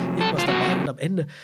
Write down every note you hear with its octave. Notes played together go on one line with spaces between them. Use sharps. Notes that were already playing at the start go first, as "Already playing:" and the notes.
Already playing: F2 C3 F#3
A4
F4
F2 C3 F#3 A#3 F#4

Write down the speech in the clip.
irgendwas dabei und am Ende